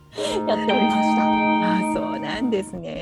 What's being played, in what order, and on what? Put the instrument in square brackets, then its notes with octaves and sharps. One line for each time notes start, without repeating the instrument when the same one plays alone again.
[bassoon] G#2 [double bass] A3 D#4
[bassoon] G#4 [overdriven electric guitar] G5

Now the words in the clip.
やっておりました。あそうなんですね。